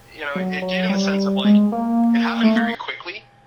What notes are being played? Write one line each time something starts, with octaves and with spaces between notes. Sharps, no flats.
F#3
F#3
G3
G#3
A#3
A3
A#3